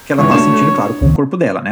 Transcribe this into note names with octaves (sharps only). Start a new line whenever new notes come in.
C#2 G#2 E3 C#5
D4 F#4 E7
C#2 D#3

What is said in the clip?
Que ela tá uhum. sentindo, claro, com o corpo dela, né?